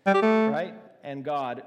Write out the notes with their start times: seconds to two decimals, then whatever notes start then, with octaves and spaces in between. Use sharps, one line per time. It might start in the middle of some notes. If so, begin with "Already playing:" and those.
0.07 G3
0.14 G4
0.22 A3